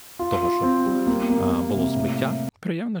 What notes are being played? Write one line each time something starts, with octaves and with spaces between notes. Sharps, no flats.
F4
F4
C4
G3
A#3
A#3
A#3
C3
A2
E4